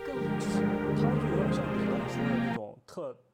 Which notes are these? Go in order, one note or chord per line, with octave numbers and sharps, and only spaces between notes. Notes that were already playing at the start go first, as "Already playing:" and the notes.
Already playing: G4 A#4
G2 D3 F3 G#3
G4 A#4
D#2 D3 G#3 G4 A#4
G#4 C5
C3 F3 G#3
A#4 D5
C3 F3 A#3 G5 A#5
F5 G#5